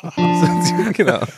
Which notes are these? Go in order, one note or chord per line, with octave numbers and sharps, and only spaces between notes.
F3 D4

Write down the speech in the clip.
genau.